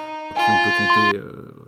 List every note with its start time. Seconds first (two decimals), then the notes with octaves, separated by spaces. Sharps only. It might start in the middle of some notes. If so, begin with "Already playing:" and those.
Already playing: D#4
0.36 F4 G#5
0.90 C6